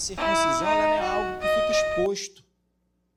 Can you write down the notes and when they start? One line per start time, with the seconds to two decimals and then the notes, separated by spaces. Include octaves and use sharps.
0.18 E4
0.64 D#4
1.00 F#4
1.41 D#5
1.73 D#5